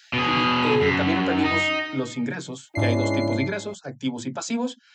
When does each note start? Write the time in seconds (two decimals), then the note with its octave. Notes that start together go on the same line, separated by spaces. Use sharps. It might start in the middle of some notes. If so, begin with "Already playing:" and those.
0.13 B2 G#4
0.82 F#2
1.44 D#4
2.75 G#2 C#4 D4 E4 C7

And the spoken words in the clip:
Y eh, también aprendimos los ingresos, que hay dos tipos de ingresos, activos y pasivos,